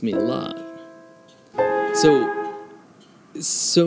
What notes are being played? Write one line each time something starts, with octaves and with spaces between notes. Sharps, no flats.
E4 C5
E4 G#4 C5 A5